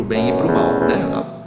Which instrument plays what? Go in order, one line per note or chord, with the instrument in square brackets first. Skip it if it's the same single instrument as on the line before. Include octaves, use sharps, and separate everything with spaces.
[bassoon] F#2 [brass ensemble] B2 A3 C#4
[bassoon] E2
E2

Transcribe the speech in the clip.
o bem e para o mal, né? Ah,